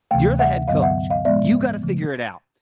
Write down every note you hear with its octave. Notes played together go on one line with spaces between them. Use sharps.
D2 C3 E3 A3 F5 G5
E5 F#5
G2 D3 F#3 B3 D#5 F5
E5 F#5
D#5 F5
A2 F3 G#3 B3 D5 E5
C#3 F3 A3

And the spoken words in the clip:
You're the head coach. You got to figure it out.